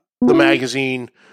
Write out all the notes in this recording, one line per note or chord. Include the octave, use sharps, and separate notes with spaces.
B3
F#4
E4